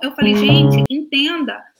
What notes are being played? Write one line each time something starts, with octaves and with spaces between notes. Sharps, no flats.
G#3
C#3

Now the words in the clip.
Eu falei, gente, entenda,